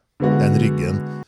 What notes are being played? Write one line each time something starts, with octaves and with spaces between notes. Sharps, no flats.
D3 G#3 B3 F#4